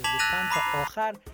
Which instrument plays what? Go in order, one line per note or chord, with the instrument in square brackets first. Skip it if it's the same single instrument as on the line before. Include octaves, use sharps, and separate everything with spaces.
[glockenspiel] A5 D6 G#6 B6 F7 F#7
E6 F#6 A6 A#6 D#7 F7
A#5 B5 D6 C7 F7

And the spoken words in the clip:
لطفا تا آخر